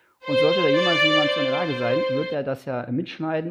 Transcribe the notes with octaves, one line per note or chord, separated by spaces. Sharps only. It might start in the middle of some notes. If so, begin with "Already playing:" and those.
C5
D5
C5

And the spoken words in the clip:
Und sollte da jemals jemand so in der Lage sein, wird er das ja mitschneiden